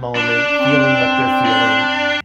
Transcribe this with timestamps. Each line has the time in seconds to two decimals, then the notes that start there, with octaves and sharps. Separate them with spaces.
0.15 D4
0.59 C4
1.46 D4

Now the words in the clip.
moment, feeling what they're feeling.